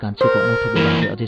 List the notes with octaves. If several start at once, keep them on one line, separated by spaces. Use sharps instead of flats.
A#4 C5
E3 A#3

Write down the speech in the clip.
कान्छीको अनौठो व्यवहारले अझै